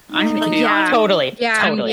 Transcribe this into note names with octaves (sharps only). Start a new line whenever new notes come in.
D#4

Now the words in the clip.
I'm Like, chaotic. yeah. Totally. Yeah, Totally.